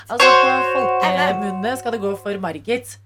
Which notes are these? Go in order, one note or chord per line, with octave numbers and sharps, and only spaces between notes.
F#4 C5 C#5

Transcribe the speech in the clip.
Altså På folkemunne skal det gå for Margit.